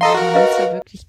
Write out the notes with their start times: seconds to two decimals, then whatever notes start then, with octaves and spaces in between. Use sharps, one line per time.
0.01 A4 D#5 F5 A#5 C6
0.14 F#4 A#4
0.34 B4 D#5 F5